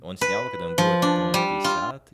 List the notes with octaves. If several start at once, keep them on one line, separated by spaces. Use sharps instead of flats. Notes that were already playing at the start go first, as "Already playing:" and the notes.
B4
F3
D4
G3
F4